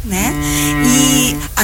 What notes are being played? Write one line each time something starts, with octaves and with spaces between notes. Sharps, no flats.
D3